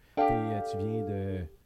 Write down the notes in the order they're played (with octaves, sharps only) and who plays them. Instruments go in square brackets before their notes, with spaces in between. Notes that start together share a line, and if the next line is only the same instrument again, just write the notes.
[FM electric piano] D4 A4 F5 [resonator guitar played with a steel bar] G4 G5